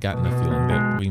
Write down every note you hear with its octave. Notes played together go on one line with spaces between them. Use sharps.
B2
B2
B2
G#3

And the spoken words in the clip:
gotten a feeling that we